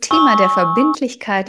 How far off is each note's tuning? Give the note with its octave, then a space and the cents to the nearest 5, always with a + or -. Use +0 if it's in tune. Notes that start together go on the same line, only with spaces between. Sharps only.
G#5 +0 C#6 -15 E6 -25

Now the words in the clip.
Thema der Verbindlichkeit